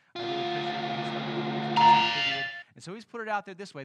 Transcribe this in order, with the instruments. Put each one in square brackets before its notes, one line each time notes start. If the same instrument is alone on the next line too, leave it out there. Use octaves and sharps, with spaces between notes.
[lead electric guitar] D2 F4
[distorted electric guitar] D5 F5 [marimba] A#5